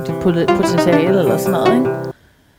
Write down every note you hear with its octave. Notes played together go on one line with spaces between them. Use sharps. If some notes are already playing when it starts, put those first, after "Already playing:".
Already playing: C3
E3
C3
G3 F4
C3 E4
D#4
E3
D4
C3
G3
C3
E3 F#4
C3